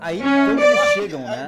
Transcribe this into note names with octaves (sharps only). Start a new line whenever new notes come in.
C#4
D5